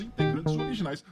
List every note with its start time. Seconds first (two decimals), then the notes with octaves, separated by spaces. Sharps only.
0.19 D#3 G4
0.46 D#3
0.59 G4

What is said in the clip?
integrantes originais.